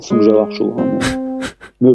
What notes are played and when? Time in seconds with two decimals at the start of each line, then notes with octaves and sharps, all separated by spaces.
0.10 G#3
0.78 C4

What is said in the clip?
sans que j'ai avoir chaud. Hein, mais...